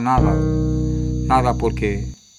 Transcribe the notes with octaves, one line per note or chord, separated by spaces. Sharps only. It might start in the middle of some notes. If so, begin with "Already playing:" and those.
B1 D#3